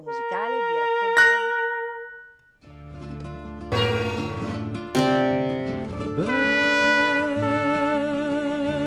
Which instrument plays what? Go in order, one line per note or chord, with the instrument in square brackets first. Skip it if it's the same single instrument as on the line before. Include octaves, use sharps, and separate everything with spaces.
[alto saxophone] A#4
[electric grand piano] F#6 A#6
[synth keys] F#2 A2 [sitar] A3 A#4
[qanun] C3 C4 D5
[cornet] B4
A4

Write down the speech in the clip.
musicale vi racconterò di più. burn